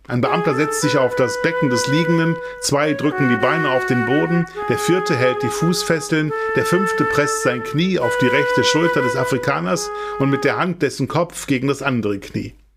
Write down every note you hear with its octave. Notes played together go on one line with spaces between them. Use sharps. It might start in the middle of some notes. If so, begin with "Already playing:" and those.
G#4
A4
B4
B4
C#5
F#4
F#4
G#4
A4
B4
G#4